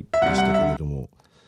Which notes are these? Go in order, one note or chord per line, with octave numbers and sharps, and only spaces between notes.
E5
C2 C3 G3 F#5
F#5
D3 E5